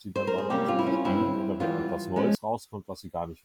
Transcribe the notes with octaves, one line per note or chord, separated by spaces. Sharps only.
C5
A#4
G#4
C3 G3 A#3 C#4 G4
F4
E4
C#4
G2 G3 C4 E4
E2 E3 G3 F4
F3 G#3 C#4